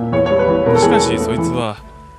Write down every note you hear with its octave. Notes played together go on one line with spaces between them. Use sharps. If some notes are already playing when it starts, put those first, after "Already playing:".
Already playing: A#2
E2 C#5
C#5
G3
B4
E2
B2 A#4
A4
E2 G#4
A4
E2
A3
E3